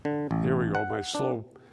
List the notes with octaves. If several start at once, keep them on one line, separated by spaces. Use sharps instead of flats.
D3
A1
F#5
D4